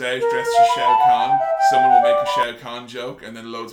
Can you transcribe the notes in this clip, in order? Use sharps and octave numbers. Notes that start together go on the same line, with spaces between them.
A#4
F5
B5
A5
F#5
G5
E5
G5
G5
F#5
D5
B5